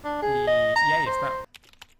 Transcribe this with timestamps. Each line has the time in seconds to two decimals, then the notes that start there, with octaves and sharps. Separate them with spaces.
0.05 D4
0.22 G#4
0.47 D#5
0.76 A#5
1.06 C5